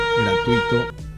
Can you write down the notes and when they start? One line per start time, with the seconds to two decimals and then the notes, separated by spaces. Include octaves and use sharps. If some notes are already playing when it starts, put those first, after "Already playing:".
Already playing: A#4
0.49 A#4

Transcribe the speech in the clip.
gratuito